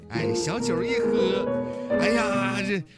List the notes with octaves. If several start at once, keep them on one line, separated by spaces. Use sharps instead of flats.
F3 A#3
B2 A#4
A#4
G#3 B3
B4
B2 C#5
G#3 B3 D5
B2